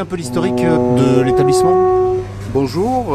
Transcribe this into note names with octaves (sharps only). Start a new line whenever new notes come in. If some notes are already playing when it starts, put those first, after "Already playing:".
B2
F#4